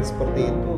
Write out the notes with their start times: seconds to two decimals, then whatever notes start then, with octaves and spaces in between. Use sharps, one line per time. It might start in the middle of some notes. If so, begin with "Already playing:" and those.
Already playing: G#3
0.25 A#2 F3
0.38 D#3
0.51 F3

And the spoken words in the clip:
seperti itu